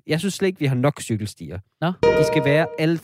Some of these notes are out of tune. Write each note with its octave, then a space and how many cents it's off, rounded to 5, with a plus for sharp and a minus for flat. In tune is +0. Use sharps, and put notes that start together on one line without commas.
A#4 +20 D#5 +0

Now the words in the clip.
Jeg synes slet ikke, vi har nok cykelstier. Nå. De skal være alle.